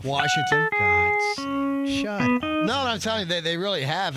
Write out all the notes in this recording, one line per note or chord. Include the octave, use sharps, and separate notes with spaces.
F#5
A4
G#4
C#4
B3
D#4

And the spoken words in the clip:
for Washington. God's sake! Shut up. No, I'm telling you, they, they really have.